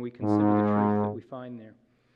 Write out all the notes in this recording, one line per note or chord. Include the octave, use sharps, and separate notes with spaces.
G#2